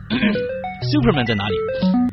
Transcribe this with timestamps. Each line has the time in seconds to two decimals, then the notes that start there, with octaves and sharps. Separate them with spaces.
0.22 G#3
0.35 B4
0.49 C5
0.64 F#5
0.82 B2
1.02 C3
1.14 F#5
1.26 B6
1.50 A4
1.68 C5
1.82 F#3
1.94 B3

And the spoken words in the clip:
Superman 在哪里？